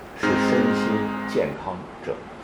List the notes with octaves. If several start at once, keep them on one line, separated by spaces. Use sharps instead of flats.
G#2 G#3 C4 D#4 F6